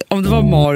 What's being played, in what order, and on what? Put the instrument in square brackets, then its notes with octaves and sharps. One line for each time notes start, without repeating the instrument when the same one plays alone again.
[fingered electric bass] D2